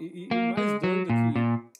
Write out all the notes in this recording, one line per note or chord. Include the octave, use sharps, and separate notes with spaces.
A#3
G#3
F#3
A#2
A#2